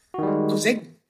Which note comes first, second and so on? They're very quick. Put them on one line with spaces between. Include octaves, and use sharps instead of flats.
F#4 D#3 G3 G#3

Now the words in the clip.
Cousin.